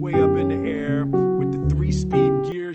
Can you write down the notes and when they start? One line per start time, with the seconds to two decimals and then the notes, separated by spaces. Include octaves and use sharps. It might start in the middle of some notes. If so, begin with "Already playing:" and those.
Already playing: D3
0.13 F#2 G4
0.39 C#4
0.63 A3
0.88 C#3
1.13 F#3 F#4
1.38 C#3
1.63 D2
1.89 F#3
2.12 C#3 G4